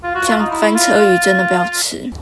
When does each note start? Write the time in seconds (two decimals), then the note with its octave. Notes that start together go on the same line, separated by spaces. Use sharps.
0.03 F4
0.15 F#4
0.27 F4
0.39 D#4
0.51 E4
0.75 F4
0.98 F4